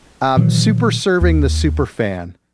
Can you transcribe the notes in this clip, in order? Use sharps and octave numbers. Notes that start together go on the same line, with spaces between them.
A#2 D#3 E3 F#3
D#2